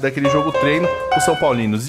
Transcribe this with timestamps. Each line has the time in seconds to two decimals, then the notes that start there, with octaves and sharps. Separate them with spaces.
0.25 C#5
0.54 C5
0.83 C5
1.12 F#5